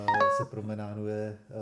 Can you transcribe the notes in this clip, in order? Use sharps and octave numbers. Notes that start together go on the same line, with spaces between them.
A#5
G#5
C#5